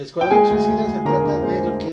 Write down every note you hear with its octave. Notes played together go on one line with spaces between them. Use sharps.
G5
G#3 G#4 G#5
D2
D2
D2
D3 A#4 A#5
D3
G#3 C5
D2